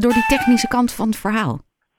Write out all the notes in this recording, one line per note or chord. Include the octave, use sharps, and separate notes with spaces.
A5
F#5
G5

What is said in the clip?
door die technische kant van het verhaal.